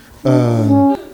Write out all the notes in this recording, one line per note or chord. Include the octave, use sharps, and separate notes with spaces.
D4
C#4